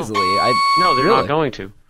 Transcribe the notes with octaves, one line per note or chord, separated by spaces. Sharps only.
C#6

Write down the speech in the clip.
easily. I No, they're really? not going to.